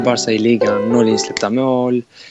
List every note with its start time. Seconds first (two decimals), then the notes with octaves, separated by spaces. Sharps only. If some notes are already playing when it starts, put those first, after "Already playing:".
Already playing: C3 G3 F#4
0.61 C5
0.70 B4
0.90 A4
1.11 G4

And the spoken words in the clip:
Barca i ligan. Noll insläppta mål.